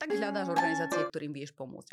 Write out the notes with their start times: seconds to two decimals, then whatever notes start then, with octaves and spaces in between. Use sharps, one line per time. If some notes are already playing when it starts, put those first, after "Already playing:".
0.10 C#4 G#4
0.56 G#5 A5
0.92 F4 C5 D5